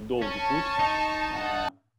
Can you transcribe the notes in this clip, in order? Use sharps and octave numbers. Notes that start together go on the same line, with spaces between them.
C#4 A5 C#6
D#4
F#5 A5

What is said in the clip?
долгий путь. Э,